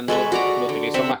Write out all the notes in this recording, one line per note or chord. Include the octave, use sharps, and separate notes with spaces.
G#3 A4 B4 C#6
F#4 D5 A#5
D3
C4 E5 F#5